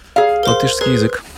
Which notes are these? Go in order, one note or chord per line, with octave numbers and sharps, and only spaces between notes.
G#4 F5
A#4 C5 C6
G#4 B4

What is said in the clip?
латышский язык.